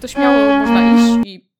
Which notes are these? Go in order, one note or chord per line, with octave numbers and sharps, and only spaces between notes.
C#4
A#3